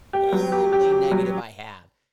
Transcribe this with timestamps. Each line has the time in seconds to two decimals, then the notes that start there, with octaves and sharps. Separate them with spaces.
0.13 G4
0.32 F#3
0.52 G4
0.72 G4
0.92 G4
1.12 F#3